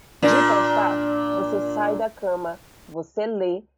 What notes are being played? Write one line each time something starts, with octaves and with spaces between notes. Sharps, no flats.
A#2 D4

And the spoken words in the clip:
de postar, você sai da cama, você lê,